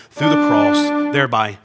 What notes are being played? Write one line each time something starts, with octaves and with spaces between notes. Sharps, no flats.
D4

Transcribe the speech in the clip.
through the cross, thereby